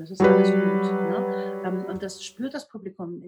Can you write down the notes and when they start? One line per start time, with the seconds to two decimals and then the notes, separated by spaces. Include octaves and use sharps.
0.20 F#3 G3 B4